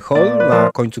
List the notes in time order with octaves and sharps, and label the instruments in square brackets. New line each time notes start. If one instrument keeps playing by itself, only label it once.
[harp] A#2 D5
B4
F3 A#4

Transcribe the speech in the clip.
hall, na końcu